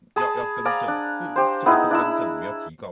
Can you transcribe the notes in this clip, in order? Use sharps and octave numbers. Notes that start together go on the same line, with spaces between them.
G#4 A5 B5 D#6
D5 F5 G#5 A#5
D4
G4 C5
B3 D#4 E4 G#4
D4 E4 A#5 E6